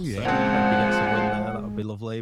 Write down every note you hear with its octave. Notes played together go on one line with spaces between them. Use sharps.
A#2 C#3 F3 G#3 C4 C5 F#5